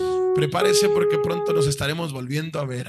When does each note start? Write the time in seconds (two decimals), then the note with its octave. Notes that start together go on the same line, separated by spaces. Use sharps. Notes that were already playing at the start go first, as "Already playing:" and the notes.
Already playing: F#4
0.61 G#4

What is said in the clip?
Prepárese porque pronto nos estaremos volviendo a ver.